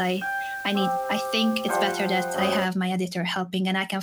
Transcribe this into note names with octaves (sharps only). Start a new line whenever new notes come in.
G5
C4 G4
F3 G3 C5 F#5
F#2 B3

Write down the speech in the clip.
I I need I think it's better that I have my editor helping and I can